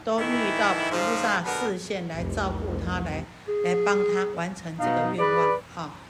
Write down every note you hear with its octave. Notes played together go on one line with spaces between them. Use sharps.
D#3 E3 A3 E4
G#2 C#3 F3
B2 D3 G3 B3 A#4
F1 C2
G#4
B2 D#4 F5
G#4 B4 D5